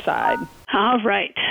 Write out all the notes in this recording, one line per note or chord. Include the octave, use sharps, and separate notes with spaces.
A#5 D#6 F#6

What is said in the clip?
side. All right.